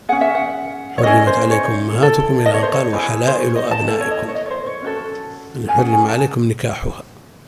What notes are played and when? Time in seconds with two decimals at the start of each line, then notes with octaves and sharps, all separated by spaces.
0.09 C#4 G#4 F#5
0.21 E5
0.35 F#5
0.98 C#5
1.03 C#4 E4 G#4 D#5
1.27 C5
1.51 C#5
1.98 E4 A4
2.46 D#5
2.54 C#5
2.63 C5
2.72 C#5
2.93 E4 G#4
3.28 C5
3.40 C#5
3.56 D#5
3.71 A5
3.88 A4 C#5
3.91 E4
4.01 C#5
4.11 D#5
4.28 C#5
4.35 D#5
4.46 C#5
4.50 C5
4.66 C#5
4.82 C#4 F#4 A4
5.69 G#5
5.77 C#4 G#4 F#5
5.93 G#5
6.08 A5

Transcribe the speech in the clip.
حرمت عليكم أمهاتكم إلى أن قال وحلائل أبنائكم. يعني حرم عليكم نكاحها.